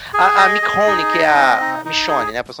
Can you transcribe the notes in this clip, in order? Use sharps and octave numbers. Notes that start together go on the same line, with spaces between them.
G#4
D#5
G#4
D#4
D#5
C4
D#4
D#4
G#4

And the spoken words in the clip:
A, a Michonne, que é a. a Michonne, né?